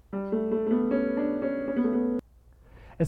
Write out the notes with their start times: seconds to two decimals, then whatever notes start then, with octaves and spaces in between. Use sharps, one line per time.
0.13 G3
0.32 A3
0.52 A3
0.67 A3
0.71 B3
0.91 C#4
1.17 D4
1.42 C#4
1.68 C#4
1.76 B3
1.84 A3
1.93 B3